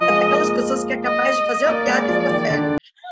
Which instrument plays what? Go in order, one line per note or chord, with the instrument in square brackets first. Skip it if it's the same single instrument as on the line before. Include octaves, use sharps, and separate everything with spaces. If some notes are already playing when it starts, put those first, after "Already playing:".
Already playing: [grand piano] F3 [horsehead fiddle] D#5
[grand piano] G#3
A#3
[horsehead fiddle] D#5
[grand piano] A#3 [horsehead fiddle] D5
[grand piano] G#3
F3
D#3
D3